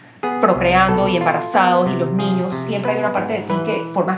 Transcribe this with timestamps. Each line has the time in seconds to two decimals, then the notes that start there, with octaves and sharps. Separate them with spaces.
0.23 B3 G#4
0.56 C2
0.88 B2 A4
1.21 F4
1.54 B3
1.86 C3
2.19 F3 G#4
2.52 C3
2.85 B3 B4
3.17 G#2
3.50 E3 B4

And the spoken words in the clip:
procreando y embarazados y los niños, siempre hay una parte de ti que por más